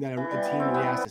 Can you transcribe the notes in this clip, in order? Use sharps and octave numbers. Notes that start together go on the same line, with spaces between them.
E3
G3
B3
C4
B3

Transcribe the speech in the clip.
that a, a team really has to